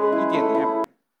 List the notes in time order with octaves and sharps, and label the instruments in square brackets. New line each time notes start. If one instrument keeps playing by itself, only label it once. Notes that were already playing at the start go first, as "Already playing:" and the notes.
Already playing: [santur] G#3 C#4 G#4 B4
E4
A3
E4